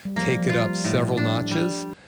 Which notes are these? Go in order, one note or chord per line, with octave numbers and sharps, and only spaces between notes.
G3
F3 A#3
F3
F4
G3
A2
D4
G3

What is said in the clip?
take it up several notches.